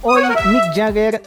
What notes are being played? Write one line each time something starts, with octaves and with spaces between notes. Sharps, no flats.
D#6
C#5
F#5
A#4
E5